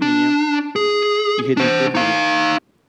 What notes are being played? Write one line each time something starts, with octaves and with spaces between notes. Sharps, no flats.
D4
G#4
D4 C5
D#4 F5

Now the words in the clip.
minha e redentor meu.